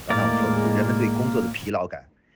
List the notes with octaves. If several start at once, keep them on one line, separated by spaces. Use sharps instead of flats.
A2 G#3 A#3 A#4 D5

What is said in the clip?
刚才我们说的就是人们对工作的疲劳感，